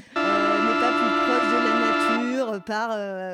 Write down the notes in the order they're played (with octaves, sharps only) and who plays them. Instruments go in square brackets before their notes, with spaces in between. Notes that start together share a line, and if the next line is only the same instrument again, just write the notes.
[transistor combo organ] D4 E4 F4 E5 A5